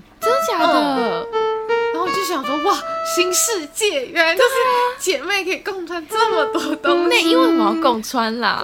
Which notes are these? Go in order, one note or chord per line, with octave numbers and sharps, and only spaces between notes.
E5
F5
A#4
A4
A#4
C#5
D5
E5
C#5
A4
F4
E4